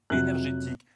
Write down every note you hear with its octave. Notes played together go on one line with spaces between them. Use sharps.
F2 C3 F#3 F#6